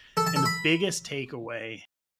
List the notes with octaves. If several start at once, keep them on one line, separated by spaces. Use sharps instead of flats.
A4
A5
A4
B5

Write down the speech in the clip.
and the biggest takeaway